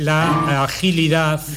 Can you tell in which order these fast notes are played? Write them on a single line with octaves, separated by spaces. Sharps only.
A#2 F3 D3 D#4 E3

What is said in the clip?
la agilidad